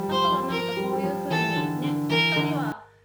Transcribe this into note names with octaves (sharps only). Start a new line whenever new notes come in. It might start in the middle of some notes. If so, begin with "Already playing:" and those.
Already playing: F3 G3
F3 C5
F3
F3 A#4
G3
G3
F3
E3 A4
D3
D3
E3 A#4
D3